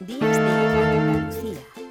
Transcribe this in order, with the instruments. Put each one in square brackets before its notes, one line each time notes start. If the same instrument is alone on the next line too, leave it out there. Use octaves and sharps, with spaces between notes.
[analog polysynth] D#3 A3 [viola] A4 F5